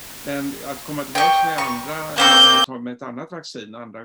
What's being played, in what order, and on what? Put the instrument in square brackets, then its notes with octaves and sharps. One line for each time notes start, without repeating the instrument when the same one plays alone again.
[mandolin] G5 C#6
C#6
[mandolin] A#3 C4 C#6 [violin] G6